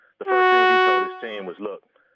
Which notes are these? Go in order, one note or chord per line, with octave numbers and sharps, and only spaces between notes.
F#4